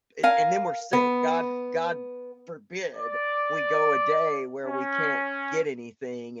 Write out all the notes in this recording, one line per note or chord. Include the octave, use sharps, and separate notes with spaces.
A#4 F5 G#5
B3
D5
C#4